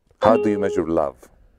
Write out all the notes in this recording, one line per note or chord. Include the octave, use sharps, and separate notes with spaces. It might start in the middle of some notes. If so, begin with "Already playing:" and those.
C5
B3
G#4